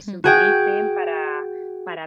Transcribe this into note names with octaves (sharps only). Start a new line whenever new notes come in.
F#4 G#4 G5